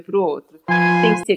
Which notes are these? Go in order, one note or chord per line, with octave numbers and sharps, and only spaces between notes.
F3 B4 G#5 C6